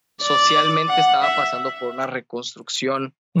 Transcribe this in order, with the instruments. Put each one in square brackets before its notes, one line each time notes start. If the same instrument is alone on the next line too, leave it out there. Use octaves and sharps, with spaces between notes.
[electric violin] D5
F#5
E5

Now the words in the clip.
socialmente estaba pasando por una reconstrucción